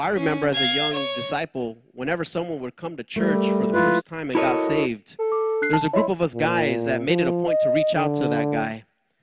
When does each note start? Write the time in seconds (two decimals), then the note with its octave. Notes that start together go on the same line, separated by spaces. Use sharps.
0.17 C#4
0.54 F5 G#6
0.93 C#5
3.16 G3 A3 A#4
3.74 F3 G#3 E4 F4 B4
4.35 E4 F#4 A4 A#4 C#5 D#5
5.19 A4
5.32 D6
5.62 D4 F#6 C7
5.73 A5
5.93 E4 C#5 D#5 C6
6.35 A#2
7.08 F3
7.48 D#5
7.95 D3